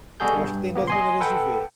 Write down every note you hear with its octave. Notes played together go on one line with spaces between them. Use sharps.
B2 G3 F#4 G#4 A4 G6
G2
A#2 C#3 A#3 B3
D#5 G#5 C6
A4 B4 F#5 G5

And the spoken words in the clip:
Eu acho que tem duas maneiras de ver.